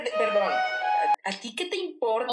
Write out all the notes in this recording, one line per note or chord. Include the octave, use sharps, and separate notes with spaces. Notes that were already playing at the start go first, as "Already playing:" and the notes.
D#5
F#5
G#5